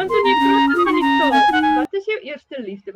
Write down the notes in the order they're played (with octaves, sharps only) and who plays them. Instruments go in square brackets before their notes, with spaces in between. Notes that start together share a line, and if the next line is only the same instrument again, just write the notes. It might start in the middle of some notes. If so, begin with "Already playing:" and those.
[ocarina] A#4 [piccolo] C6
[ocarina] C4 [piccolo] A#5
[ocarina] D#4
C#4
[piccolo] F6
[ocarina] F4 [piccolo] D#6
[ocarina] D#4 [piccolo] C#6
[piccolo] C6
[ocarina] C#4 [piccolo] A#5
[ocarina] C#4
[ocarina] C4 [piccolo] G#5
[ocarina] F4
[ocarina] D#4 [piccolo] F#5
[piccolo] G#5